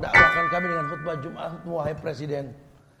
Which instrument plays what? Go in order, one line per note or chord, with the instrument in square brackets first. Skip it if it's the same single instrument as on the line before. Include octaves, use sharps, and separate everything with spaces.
[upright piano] D6 F#6 A6 B6 C#7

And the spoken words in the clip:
dakwahkan kami dengan khutbah Jumat, wahai Presiden.